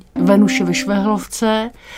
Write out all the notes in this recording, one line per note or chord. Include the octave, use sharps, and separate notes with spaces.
C4 D4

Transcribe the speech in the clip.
Venuše ve Švehlovce.